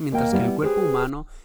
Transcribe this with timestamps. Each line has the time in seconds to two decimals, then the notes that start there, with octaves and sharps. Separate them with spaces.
0.12 D#2 A#3 G5
0.32 G3 B3 E4
0.63 G4 G#4 B4 C5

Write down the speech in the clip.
Mientras que el cuerpo humano